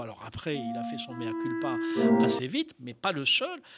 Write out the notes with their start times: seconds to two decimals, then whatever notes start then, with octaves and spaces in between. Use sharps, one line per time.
0.53 A#3
1.10 E4
1.96 A2 C3 A#3 G4